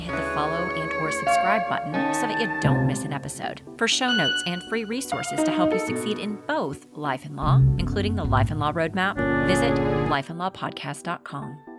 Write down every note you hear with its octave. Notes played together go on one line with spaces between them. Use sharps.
C#3 E3 C#5
F5
D#3 C#4 A5
C#2 C3
F#6
F5
D#4
A4
B2
C3 C#4
C2
F#2 B3
A#1 G#2
G1 A#2 D3 C#4 D4 G#4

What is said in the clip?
hit the follow and or subscribe button so that you don't miss an episode. For show notes and free resources to help you succeed in both life and law, including the Life and Law Roadmap, visit lifeandlawpodcast.com.